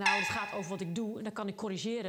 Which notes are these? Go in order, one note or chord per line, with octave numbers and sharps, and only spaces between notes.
G#5 B6 D#7 E7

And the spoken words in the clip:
nou, het gaat over wat ik doe en dan kan ik corrigeren.